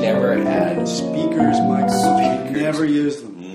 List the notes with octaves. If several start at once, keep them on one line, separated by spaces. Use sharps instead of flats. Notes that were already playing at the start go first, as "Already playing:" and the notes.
Already playing: D3 G3 D5
C4 D5
E4
E5
F3 D#5
A#3
C#4
E4
A#2 F5
F#5
F5
G3
B3 F5
F#5
E4 F#5
F5
C3 E5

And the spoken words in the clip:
never had. speakers, microphones. We never used them.